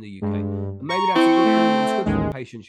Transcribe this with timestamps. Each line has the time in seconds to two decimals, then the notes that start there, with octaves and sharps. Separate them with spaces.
0.22 G2 G#3
0.89 A#5 C#6
1.16 C4 E4
1.45 A3
2.05 A1 D#2 G#3